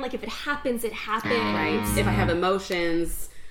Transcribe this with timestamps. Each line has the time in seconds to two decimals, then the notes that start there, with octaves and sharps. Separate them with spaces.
1.25 G#2
1.87 A#1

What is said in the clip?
Like, if it happens, it happens. Right. If I have emotions,